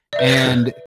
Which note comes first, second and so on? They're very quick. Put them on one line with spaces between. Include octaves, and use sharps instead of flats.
D5 E5 B4